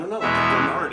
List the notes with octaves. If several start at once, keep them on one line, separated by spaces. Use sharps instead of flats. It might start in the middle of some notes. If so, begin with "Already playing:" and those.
E2 B2 G#3 E5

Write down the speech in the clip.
don't know. Bernard